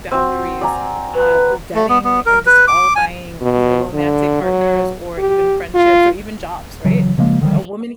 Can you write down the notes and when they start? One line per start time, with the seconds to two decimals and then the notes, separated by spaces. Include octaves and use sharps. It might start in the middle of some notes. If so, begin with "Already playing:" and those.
0.11 C4 F#4
0.61 D5 G#5 A#5
1.15 B4
1.74 A3
1.89 B3
2.05 B3
2.26 A#4
2.46 B4
2.68 D6
2.96 G#5
3.42 B2
3.93 D3
4.42 F#3
5.18 G4
5.74 F4
6.84 C#3 E3 F#3
7.18 C#3 F3 G#3 A#3
7.41 D3 D#3 F3 G3